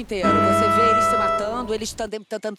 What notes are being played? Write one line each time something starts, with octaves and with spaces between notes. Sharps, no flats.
G2 G#3 E4 E5